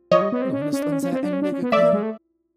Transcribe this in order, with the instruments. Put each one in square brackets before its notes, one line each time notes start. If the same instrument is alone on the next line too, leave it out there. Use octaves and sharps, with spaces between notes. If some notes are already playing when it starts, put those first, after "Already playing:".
[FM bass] F3 [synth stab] C#5 D#5
[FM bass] G3
B3
C4
C#4
D4
C#4
D4
C#4
C#4
C4
D4
C#4
D4
C#4
B3
[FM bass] A3 [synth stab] D5 E5
[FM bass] A#3
G#3
A3